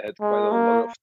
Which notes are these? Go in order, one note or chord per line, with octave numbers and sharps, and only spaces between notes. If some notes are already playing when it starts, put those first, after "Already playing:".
G#3
A#3